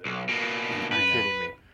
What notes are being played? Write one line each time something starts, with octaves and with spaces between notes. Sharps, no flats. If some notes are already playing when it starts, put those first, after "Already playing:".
B1
B2 A#3
B4